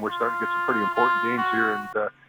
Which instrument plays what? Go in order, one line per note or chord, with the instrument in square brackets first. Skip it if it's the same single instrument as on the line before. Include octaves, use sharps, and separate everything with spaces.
[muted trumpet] F4
F4
F#4